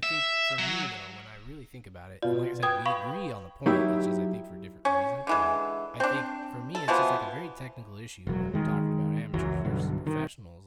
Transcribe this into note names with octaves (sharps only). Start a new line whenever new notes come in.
E5
F#3
B2 F4 D5
B4 G5 D#6 G#6
F5 B5 C#6
F#3 D#4 E4 G4 E5
C#4
D3 E3 G#3
C4 D4
A4
B2 E3 F3 B3
E1 F#3
D#3 G#3
C#2 F#2 E3 F#3
B1 G2 D3
D#3